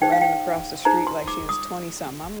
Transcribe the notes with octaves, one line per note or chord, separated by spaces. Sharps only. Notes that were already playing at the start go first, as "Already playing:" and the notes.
D#4 G#4 C5 G5
F5
G5
D#4 G#4 C5 A#5
C6
D6
D#6